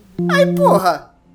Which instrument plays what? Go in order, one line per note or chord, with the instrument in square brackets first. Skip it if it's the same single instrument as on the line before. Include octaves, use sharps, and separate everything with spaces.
[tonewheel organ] F3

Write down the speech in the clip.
Aí, porra,